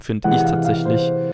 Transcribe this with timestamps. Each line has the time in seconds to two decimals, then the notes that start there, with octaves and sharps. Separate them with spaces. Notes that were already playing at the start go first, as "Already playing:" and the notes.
0.24 C3 E3 G#3 F#5
0.45 F5
0.65 F5
0.85 C5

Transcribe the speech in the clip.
finde ich tatsächlich